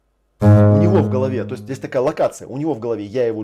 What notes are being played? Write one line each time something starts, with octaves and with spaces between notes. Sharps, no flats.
G#2